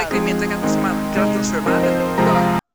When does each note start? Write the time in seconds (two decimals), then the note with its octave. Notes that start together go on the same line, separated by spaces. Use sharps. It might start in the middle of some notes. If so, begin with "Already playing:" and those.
0.11 F3 G#3 C4 D#4 G#4
0.63 D#3 G#3 C4 D#4
1.15 C3 G#3 D#4
1.66 F3 C4 D#4 A#4
1.83 C5
2.00 C5
2.18 C3 F3 G#3 C4 A#5
2.35 F5